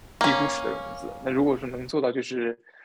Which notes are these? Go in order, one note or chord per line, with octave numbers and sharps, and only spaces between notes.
A#3 C#4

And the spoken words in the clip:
低估值的融资。那如果说能做到就是